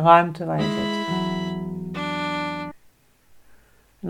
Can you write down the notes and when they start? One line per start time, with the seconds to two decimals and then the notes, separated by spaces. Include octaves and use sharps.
0.59 G#3 E4 B5
1.08 E2 F#3
1.94 D4